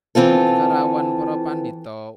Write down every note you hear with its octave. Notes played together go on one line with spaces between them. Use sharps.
E3 C4 F4 A4